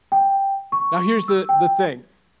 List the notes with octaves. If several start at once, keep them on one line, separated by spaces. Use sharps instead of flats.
G5
C#6
E6
G5